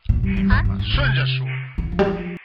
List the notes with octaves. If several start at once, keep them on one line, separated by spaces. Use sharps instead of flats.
A#2
G3
G3
G#2
G2
G#2
C3
D3
F3
G3
F3